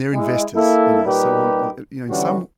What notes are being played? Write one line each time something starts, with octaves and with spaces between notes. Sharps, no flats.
G#3 E4
A#3 E4 A4
A#2 G3 D#4 G4 A#4 B4
D3 E3 G3 C#4 F#4